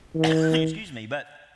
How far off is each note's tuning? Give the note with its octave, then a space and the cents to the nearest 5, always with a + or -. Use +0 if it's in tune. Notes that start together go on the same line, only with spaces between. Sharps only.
D#3 +45